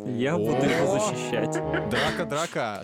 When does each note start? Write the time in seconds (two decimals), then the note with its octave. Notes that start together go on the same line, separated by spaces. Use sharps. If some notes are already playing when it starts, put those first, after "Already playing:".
Already playing: G#2
0.45 F#2 E3 G#3 B3 F#4
0.74 G#2
1.04 B2 D#3 A3 D#4 G#4
1.33 D#3
1.63 D#2 C#3 G#3 C#4
1.92 A3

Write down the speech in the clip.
Я буду его О! защищать. Драка, драка.